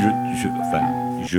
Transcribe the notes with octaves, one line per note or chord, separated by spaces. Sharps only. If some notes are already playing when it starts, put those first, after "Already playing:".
Already playing: B2 G5
F5
G5
B2 G#5